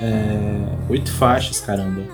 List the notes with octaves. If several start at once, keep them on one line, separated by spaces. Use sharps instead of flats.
F2 C3 E3 A#3